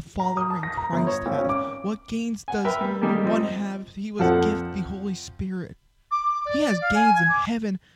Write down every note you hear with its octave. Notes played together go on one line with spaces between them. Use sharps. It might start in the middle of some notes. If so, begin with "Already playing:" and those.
A#5
D#6
A5
A#6
A#5
G1
C#5
G#1
C#4
D6
F#5 G#5
A#4 B4 E5 G5 B5
G3
D#3 G3 G#3 A#3 G4 A4
F3 G3 C4 D#5
F2 F3 A4 F#5
D6
D6
D5
D5
F5
G#5
G#6
D6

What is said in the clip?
follower in Christ have? What gains does one have if he was gift the Holy Spirit? He has gains in heaven,